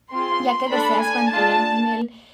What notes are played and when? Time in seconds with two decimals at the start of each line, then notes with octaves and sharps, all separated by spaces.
0.11 C4 F4 G#4 C6
0.71 D4 A4 B5
1.01 G#5
1.30 D4 F4 G#4 A5